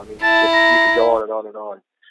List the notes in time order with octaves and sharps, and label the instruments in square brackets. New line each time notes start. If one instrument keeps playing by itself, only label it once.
[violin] E4 [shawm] A5
[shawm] A#5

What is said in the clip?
I mean, just you could go on and on and on